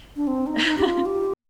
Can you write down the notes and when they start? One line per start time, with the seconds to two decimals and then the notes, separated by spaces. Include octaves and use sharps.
0.17 D4
0.27 C4
0.47 D#4
0.66 D#4
0.78 G4
0.86 F4
1.06 G4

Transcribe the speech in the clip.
so